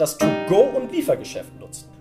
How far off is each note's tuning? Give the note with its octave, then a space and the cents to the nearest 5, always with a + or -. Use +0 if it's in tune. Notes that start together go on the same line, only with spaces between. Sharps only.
G3 +0 D#4 +0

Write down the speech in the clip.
das To-Go- und Liefergeschäft nutzen.